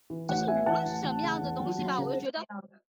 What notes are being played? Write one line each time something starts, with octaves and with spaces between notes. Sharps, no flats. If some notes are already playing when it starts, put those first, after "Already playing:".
E3
A1 F#5
E3 E5 G#5
E3 F#5 A5
A1
A1
C#3
E2
F#3
F#3
C#3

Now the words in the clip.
就是无论是什么样的东西吧，我就觉得。